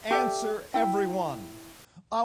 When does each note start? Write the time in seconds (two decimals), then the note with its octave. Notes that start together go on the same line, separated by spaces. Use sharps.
0.11 G4 A4 D5 E5
0.74 E4 G5